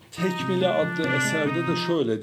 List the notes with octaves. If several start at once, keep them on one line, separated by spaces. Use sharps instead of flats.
F3 D#4
C3
G#3 D4
F3
C3 D4
G#3
C3 D#4
F3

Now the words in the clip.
Tekmile adlı eserde de şöyle